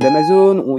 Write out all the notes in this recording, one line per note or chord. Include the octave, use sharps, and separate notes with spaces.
G#5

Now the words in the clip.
d'Amazon.